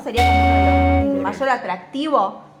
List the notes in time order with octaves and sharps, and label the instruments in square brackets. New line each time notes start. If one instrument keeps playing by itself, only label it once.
[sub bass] E2 [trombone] C#4 [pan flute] F#5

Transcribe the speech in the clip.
Sería como uno de los, el Correcto. mayor atractivo.